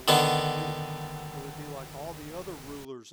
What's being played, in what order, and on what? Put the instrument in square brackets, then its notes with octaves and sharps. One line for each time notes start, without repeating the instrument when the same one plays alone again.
[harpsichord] D3 D#3 B3 D#4